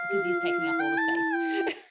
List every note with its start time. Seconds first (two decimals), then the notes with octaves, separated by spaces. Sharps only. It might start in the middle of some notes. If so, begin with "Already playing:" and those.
Already playing: F5
0.10 G4
0.24 F4
0.42 F4
0.61 E4
0.79 G5
0.98 A5
1.16 A5
1.34 G5